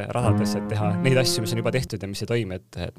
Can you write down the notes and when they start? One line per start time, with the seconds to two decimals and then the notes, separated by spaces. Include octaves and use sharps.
0.21 G#2
0.81 F3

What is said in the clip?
radadesse, et teha neid asju, mis on juba tehtud ja mis ei toimi, et, et